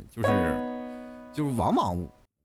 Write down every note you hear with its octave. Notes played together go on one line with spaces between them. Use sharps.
B3 D#4 C#5